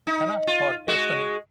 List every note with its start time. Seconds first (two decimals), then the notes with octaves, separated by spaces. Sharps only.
0.07 D#4
0.47 F4
0.88 G#3 F#4